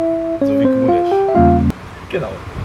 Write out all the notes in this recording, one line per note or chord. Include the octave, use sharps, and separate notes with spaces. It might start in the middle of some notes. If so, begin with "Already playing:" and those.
Already playing: E4 E5
C#4 C#5
C4 C5
F4 F5
G4 G5
E5
E2 C#3 G3 A#3 C#4 F4 F5